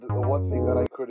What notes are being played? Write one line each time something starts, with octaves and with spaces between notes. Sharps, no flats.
G#2
G2
F#2
B1 F2 B2 G#3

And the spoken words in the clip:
the one thing that I could